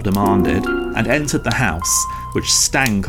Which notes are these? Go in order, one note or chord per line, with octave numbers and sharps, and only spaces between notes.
B3 C#4 F4 F#4
F6
C6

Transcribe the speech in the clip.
demanded, and entered the house, which stank